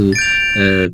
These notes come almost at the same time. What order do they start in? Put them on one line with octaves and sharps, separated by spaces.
A6 D7 G6 F7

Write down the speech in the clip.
uh,